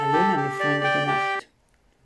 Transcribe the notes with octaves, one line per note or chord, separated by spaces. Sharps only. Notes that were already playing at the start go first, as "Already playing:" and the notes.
Already playing: A4
G4
G4
D5
G5
G4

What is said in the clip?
Hallo, meine Freunde der Nacht.